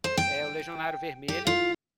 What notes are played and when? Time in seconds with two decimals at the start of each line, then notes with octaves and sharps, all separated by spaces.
0.04 C5
0.17 G5
1.28 G4
1.47 F4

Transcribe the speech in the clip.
é, o legionário vermelho,